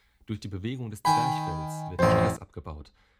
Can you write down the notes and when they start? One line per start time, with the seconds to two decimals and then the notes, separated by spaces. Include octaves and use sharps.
1.05 D#3 G5 G#5 B5
1.99 A1 F2 C4 C5